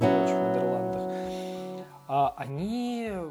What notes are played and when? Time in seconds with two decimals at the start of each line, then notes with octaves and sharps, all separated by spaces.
0.01 F#3 B3 C#4 E4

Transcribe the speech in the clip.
Гролш в Нидерландах а они,